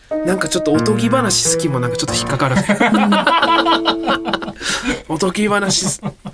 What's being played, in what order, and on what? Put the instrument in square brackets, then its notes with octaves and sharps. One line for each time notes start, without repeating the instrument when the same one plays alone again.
[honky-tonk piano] D#4
A#2
E3
A#1
[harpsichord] A2